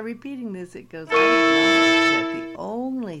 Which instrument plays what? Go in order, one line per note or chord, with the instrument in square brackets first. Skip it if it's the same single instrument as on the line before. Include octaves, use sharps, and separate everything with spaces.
[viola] E4 [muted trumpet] A4 [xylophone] A#4 C#6 D#7